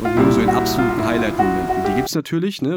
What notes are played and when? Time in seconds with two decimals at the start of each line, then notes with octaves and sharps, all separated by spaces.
0.05 F4
0.17 C2 A#2 G3 E4
0.48 F#4
0.78 F4
0.90 F4
0.98 E4
1.19 F4
1.39 F#4
1.69 F#4
1.84 G4